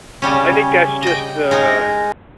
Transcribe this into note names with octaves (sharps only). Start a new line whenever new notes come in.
C#3 G3 C#4
D#5 G5
G#3 D#4 A#4